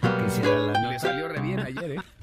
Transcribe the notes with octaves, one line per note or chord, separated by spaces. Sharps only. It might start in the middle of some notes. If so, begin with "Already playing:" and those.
B2 F#3 G3 A#3 B3
D4 G#4 B4 C#5
G5
G4 F5
C2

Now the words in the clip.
que hiciera la nota. Le salió re bien ayer, ¿eh?